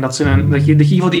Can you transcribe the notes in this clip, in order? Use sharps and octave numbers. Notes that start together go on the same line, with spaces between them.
F#2
G2
D3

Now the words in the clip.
dat, ze een, dat, je, dat je in ieder geval die